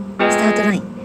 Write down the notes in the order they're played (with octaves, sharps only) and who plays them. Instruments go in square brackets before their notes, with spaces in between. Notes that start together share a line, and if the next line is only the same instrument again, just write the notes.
[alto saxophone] G#3 [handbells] B3 F4 B4 D#5 G5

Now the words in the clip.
スタートライン